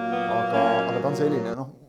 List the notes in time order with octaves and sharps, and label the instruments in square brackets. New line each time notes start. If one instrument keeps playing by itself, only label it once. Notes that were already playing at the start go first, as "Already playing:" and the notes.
Already playing: [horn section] A#2 F#3 A#3
B3
A#3 C#4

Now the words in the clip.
aga, aga ta on selline noh,